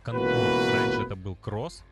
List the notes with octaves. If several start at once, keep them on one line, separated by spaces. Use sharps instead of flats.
C#2 B2 E3 A#3 F#4 B4